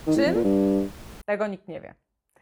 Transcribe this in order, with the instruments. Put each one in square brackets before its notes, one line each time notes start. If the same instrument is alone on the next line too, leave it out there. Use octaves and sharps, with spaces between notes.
[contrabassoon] D#3
A2
F2
A#2
G2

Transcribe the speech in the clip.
Czym? Tego nikt nie wie.